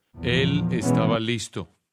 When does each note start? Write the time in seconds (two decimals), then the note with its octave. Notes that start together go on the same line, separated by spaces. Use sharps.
0.15 A#1 E2 F3
0.82 B2 E3 G#3 B3 C#4